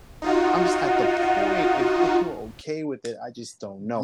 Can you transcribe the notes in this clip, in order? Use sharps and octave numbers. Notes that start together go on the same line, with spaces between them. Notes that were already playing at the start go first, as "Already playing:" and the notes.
D#4 F4 F#4